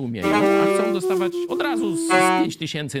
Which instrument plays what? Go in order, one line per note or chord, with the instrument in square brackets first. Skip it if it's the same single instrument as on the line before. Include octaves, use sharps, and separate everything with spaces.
[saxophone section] G3 [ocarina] D#4
[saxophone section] G#3
G3
[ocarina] E4
F#4
F4
F#4
F4
F4
F4
E4
[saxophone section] F#3